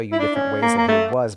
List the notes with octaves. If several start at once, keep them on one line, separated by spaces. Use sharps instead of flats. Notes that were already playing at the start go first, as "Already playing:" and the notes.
E4
D4
C#4
A#3
A#3
A3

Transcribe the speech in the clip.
you different ways that he was.